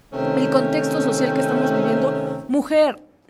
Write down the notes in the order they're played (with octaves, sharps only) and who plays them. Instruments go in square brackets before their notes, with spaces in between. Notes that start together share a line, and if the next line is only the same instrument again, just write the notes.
[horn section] C3 D#3 A3 C4 C#4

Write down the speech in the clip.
el contexto social que estamos viviendo, mujer,